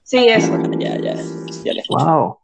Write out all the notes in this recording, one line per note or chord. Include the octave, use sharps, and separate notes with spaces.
F#5
E3 F3 G3 A3 A#3 C#4